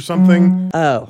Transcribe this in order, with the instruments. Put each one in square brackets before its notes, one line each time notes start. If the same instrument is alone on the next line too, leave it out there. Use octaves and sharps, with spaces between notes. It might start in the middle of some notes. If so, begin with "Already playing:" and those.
[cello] F#3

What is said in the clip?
something. Oh.